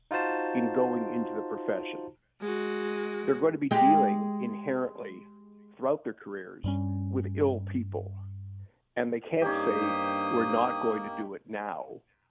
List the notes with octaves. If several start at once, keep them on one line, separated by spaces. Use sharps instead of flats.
D#4 F4 F#4 C5 A5
G#3 F#4
G#3 G4
G2 G3 C#4
G2 A#3 C#4 D#4 G4 C5 D#6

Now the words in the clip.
in going into the profession. They're going to be dealing inherently throughout their careers with ill people and they can't say we're not going to do it now.